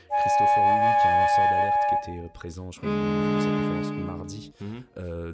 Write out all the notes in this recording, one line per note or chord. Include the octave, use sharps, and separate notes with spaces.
D5 G#5
D3 G#3